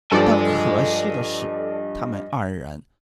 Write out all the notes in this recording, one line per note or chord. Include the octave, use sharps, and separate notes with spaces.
G2 F3 G4 A4 D5 D#5 G#5